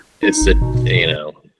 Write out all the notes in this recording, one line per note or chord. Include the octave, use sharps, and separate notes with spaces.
D#4
G#1
B2
B2
C3